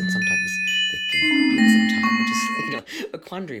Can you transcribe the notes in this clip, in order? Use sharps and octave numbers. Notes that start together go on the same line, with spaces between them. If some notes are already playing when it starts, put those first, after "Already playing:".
Already playing: F#3 A6
D#7
F#7
C7
D#4
C#4
C4
A#3
A3 A#6
A#3 C#6